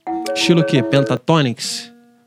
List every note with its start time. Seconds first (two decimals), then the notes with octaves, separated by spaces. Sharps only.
0.07 E4 F#5
0.25 G#4 C#5
0.41 E4
0.59 G#4 C#5
0.75 E4 E5
0.93 A4 C#5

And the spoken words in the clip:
Estilo o quê? Pentatonics?